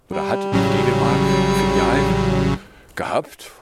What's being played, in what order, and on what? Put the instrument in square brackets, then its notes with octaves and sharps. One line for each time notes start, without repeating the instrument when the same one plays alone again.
[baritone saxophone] G3
[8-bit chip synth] A1 C#3 F#3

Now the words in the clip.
oder hat in Dänemark Filialen gehabt